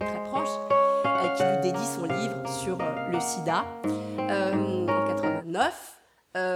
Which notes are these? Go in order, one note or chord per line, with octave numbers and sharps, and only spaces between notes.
G#3 C5
G#3 C#5
C#4 C#5
C#4 F5
F#5
F5
C#3 F#5
A#3
C3 F5
A#3
A#3 D#5
F5
A#3 F#5
A#3
G#2
C4
G#2
C#4 A#4
D#3 A#4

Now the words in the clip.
très proche, euh, qui lui dédie son livre sur euh, le sida euh, en 89,